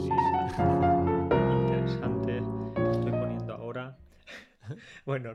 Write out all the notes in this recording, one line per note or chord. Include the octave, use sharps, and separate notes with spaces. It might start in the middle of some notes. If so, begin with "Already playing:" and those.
Already playing: F2 C#3 F#3
A5
A#5
A5
F#5
F#1 F2 C#3 F3 F5
F5
A4
C2 C3 F3 A#4
A1 A2 F#3
A#1 A#2 F3 C#5
D#5